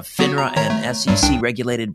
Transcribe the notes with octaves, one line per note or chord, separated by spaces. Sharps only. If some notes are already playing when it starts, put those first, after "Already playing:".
F#3 B3 F#4
A#5
D#3 C#5 A#5
A3
G2 F#3 G3
C2 D4 G5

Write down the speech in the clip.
FINRA and SEC regulated